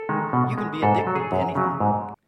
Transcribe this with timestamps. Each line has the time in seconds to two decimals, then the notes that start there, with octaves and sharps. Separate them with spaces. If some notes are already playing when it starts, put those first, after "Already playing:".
Already playing: A4
0.09 D#3 G#3
0.33 B2
0.58 G#3
0.82 G#2 A4
0.99 A4
1.07 F#3
1.15 G#4
1.32 F#2
1.55 C#3 F#3
1.80 G#2